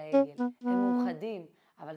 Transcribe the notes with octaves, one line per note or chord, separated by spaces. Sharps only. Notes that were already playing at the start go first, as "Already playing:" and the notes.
C#4
B3
B3